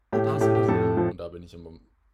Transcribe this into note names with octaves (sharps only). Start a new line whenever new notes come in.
A2 G4
A2 G4
G4
F2 A4
F3